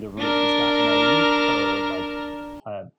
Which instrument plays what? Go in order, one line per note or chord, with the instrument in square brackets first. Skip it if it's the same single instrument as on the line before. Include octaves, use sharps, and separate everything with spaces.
[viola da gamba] D4 A#4